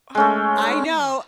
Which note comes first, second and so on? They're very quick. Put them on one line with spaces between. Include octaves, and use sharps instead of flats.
G#3 C#4 A3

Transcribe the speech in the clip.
Uh, I know.